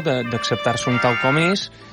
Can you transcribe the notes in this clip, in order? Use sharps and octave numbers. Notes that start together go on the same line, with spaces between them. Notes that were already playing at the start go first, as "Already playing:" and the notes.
Already playing: C5
D5
G#3 D#4 G4 F5